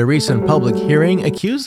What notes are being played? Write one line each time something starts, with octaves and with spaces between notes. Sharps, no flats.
A3
G3
F#3
G3
A3